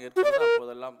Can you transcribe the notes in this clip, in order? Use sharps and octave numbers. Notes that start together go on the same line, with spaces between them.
F#4
D5
C#5
A#4